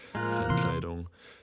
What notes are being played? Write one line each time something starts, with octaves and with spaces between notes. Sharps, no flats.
A2 F3 G#3 A#3 F4 A#5 F6 F#6
C3 E3 C6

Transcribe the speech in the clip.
Fankleidung,